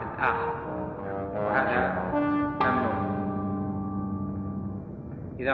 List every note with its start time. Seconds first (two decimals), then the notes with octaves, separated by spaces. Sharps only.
0.24 A#4
0.63 B1
0.94 G2
1.33 G#2
1.72 F#2
2.12 D4
2.60 G2 G#3 A3 G4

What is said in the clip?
الآخر. وهذا ممنوع. إذا